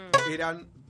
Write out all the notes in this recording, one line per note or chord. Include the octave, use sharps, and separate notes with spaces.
C#5
B4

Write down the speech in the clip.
Eran